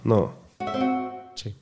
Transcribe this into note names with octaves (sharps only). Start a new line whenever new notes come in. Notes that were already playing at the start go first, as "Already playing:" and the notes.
F#4
E5
C4
F#4